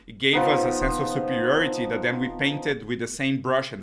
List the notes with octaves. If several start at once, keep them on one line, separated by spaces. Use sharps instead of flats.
F3 B3 D#4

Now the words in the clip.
gave us a sense of superiority that then we painted with the same brush and